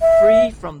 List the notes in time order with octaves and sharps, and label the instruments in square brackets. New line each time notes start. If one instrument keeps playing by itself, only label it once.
[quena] E5